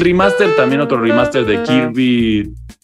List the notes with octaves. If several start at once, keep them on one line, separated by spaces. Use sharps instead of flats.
B4
A4
A#3
D4
A4
A#3
D#3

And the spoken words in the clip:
remaster, también otro remaster de Kirby,